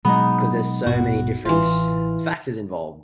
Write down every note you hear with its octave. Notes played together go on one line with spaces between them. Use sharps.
B2 F#3 G#3 B3 D#4
D#1 G#2 B2 F#4
A1 E3 F4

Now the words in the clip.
because there's so many different factors involved.